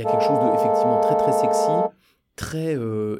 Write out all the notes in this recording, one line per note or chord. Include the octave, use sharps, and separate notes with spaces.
G#3 A#3 A4